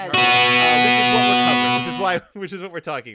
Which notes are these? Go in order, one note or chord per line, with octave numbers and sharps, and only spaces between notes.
B3 F#4